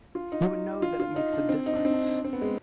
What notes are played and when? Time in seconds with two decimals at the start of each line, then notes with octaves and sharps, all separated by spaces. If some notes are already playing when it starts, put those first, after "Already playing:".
0.15 F4
0.32 D#4
0.82 F4
1.00 F4
1.16 D#4
1.33 D4
1.49 C4
1.66 D#4
1.75 D4
1.85 C4
1.94 D4
2.16 D4
2.24 C4
2.33 B3
2.41 G#3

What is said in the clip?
You would know that it makes a difference.